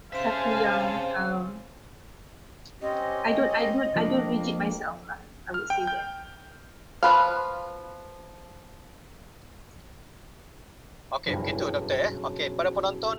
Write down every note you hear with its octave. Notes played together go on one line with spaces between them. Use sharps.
C#3 C4 C5 E5 F5 G#5 A5
C4 C#4 G4 D#5
F2 F3 A#3 D4
F6
G5
G6
F3 B4 F5
F#1 B1 G2 E4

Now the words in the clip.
satu yang um, I don't I don't I don't rigid myself lah. I would say that. Okey, begitu doktor eh. Okey, para penonton